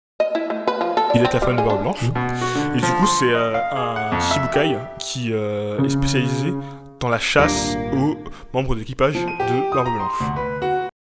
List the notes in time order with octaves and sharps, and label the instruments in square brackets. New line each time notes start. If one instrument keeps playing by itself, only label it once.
[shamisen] D#5
E4
A3
B4
F3
A4
D5
C4
G3
G#4
D4
[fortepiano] B2
F#4
D3
F3
C6
D#5
F5
G#4
F#5
F2
E5
G4
[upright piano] C#3
[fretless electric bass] G#1 A#2 G3 [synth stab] D#2 D4 [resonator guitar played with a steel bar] A#3
[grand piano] F3
D#7
G4
D#6
A#5
C6
D2
B4
F#4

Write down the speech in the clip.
Il est la femme de Barbe Blanche. Mhm. Et du coup, c'est euh, un Shibukai qui euh, est spécialisé dans la chasse aux membres de l'équipage de Barbe Blanche.